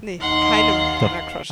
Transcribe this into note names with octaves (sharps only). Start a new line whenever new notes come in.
D#2 D#4 F5 F#5 C6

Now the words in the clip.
Nee, keinem Doch, deiner Crushes.